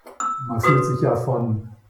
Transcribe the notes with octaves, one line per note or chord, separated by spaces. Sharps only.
E6
F#4 B4 D#6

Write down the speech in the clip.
man fühlt sich ja von